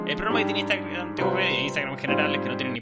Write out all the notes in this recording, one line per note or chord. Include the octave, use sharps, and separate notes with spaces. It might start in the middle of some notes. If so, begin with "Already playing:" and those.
Already playing: D3 F3 G#3 C4 D#4
G#2 G3 D4 G4
C3 G3 C4 F4 B4
G#2 G3 C4 F4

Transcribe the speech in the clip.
El problema que tiene Instagram TV e Instagram en general es que no tienen ni